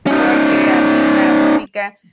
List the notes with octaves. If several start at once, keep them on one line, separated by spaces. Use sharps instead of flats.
C#4 D#4